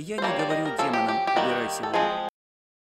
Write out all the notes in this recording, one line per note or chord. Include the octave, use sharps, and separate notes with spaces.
C5
G3 A#3 D4
C#5
D5
D#5
A#4
F3 A#3 C#4 A4
G4
G4
G4
D#3 G3 A#3 F#4
A4
F3 G#3 C4 G#4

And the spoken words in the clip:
я не говорю демонам «убирайся вон».